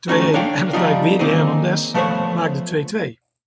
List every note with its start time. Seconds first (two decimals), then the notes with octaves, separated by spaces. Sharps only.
0.08 D#3 A3 C#4 D#4 F#4
0.34 D4 C#5 F5 G5
0.73 F3 G3 C#4 D#4 F4
1.19 D#3 A#3 C4 C#4 D#4 G#4
1.94 F3 A3 B3 A#4 C5 C#5